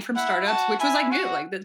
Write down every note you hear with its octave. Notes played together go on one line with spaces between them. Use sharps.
E4 F#5
F#4 A5
E4 G#5
F#4 F#5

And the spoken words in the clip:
from startups which was like new. Like the